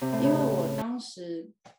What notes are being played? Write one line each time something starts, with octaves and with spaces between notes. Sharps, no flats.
C3
A2
C#3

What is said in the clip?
因为我当时